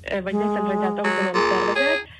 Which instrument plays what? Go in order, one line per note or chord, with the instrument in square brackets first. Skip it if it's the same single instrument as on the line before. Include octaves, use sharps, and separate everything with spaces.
[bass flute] G#3
[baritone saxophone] F#3
[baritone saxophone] A#2 [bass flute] G#4
[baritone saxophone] G#4 [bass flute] C#5